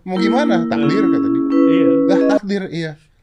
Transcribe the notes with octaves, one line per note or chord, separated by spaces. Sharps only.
A#3 E4 A#4
C#4 E4 G#4
C#4 E4 B4
C#4 G#4 D#5